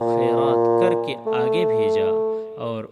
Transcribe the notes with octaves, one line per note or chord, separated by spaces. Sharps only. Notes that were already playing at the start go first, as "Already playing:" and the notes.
A#2
A3